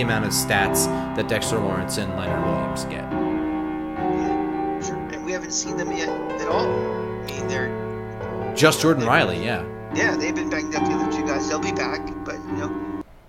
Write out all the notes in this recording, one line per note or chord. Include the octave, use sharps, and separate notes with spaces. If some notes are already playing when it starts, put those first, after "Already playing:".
Already playing: C2 C3 E3 G3
C2 C3 E3 G3
C2 C3 E3 G3 C5
C5
E5
D#5
C2 C3 E3 G3 C5
D#2 D#3 F#3
D#2 D#3 F#3 F#4
G4
G4
D#2 D#3 F#3
D#2 D#3 F#3 A4
G4
B4
C5
A4
A2 F#3 B4
A2 F#3
A2 F#3 B4
G4
B4
D#5
A2 F#3
G2 D#3 F#3
G2 D#3 F#3 G5
A4
G4
G2 D#3 F#3 G4
G2 D#3 F#3